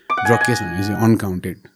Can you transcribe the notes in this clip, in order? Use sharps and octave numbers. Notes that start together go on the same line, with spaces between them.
D6
F#5
G#5
D#5
G#5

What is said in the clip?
ड्रग केस भनेपछि अनकाउन्टेड